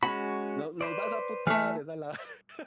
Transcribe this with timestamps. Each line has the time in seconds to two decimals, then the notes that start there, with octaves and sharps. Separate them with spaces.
0.03 G#3 C#4 F#4 B5
0.81 B4 C5 D5
1.47 E3 A3 F6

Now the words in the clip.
No, nos vas a putear, esa es la